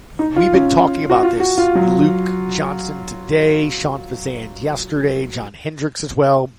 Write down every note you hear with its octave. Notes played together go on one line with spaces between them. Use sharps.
D#4
F4
C#4
F#4
F4
F#4
F4
F#3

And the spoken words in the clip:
we've been talking about this. Luke Johnson today, Sean Fazende yesterday, John Hendricks as well.